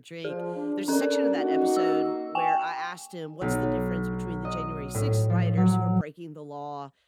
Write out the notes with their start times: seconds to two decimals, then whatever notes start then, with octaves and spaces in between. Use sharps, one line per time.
0.25 F3 G#4
0.56 D4
0.88 C#4 D4 A4 A#4
1.35 A#3 D#4 F#4
1.77 E6
2.35 G5 G#5
3.41 B1
4.45 D#5
4.95 A2
5.30 F3
5.57 F#3